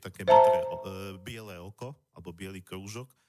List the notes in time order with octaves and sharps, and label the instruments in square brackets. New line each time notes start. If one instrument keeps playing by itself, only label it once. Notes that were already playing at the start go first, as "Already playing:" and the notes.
[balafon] C5 E5 A5 A#5